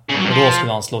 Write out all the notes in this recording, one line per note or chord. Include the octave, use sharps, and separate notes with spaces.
C#3
G2
F#3
G2
F3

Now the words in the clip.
Och då skulle han slå